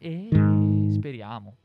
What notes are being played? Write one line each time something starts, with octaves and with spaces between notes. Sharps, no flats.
G#2 D#3